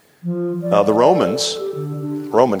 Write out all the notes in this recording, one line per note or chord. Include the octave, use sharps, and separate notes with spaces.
F3
D5
A4
G4
D3
D4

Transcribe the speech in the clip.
Uh, the Romans, Roman